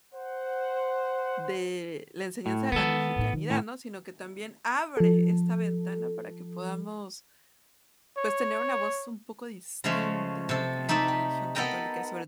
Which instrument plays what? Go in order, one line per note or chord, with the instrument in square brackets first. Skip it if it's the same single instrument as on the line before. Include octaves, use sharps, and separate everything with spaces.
[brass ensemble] C5 F#5
[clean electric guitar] A2
[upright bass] D#3 G#3 [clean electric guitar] B3 A4
[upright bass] A2 D#4
D#3 D#4
[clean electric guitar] A2
[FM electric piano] F3 A4
[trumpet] C#5
[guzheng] C#3 F3 G#3 A3 C#4
C3 A4
A3 D#4 G4 D5 E5
G4
B3 A4 A#4 D#5 G5 A#5